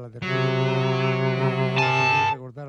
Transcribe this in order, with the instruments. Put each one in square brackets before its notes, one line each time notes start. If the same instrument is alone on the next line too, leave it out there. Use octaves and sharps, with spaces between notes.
[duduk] C3 [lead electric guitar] F#3
[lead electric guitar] A#4 G#5 [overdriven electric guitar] A5